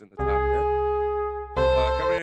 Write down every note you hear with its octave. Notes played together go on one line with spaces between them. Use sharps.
C2 G#4
C2 A4 C5